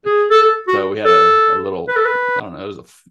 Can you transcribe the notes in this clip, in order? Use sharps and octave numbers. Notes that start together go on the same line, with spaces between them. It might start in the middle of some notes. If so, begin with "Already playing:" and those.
G#4
A4
A4
F#4
A4
B4
A4
B4